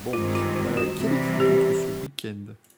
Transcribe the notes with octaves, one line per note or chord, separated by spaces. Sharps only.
G2 D#3 G#3 C4 F4
F4
F4
F#4
C3 E3 G3
G4